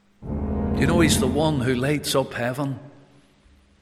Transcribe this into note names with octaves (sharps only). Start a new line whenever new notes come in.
F1 D2 G#3 A#3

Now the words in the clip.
Do you know he's the one who lights up heaven?